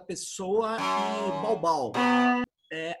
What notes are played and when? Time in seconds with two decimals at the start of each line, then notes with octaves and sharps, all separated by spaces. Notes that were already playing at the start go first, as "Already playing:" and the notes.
0.78 F#2
1.94 C3 B3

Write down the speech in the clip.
pessoa e balbal. É,